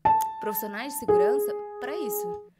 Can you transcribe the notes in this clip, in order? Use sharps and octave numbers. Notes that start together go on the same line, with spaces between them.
A5
G#4